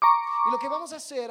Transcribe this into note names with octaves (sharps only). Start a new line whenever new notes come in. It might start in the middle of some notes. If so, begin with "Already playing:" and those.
A#5 C#6 D6